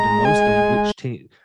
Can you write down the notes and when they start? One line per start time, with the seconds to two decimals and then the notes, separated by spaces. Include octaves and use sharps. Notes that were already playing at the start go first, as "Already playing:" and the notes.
Already playing: G#3 A#5
0.25 G#5